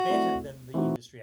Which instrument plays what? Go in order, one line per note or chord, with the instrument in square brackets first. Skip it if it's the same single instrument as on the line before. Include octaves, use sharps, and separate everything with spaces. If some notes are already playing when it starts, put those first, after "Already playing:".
Already playing: [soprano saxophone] F#4
[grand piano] A3 C4 E4 A4 D5
E3 A3 C4 D#4 F#4